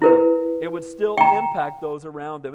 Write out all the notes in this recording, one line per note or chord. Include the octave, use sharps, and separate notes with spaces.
E4 A#4 B4
G5 A#5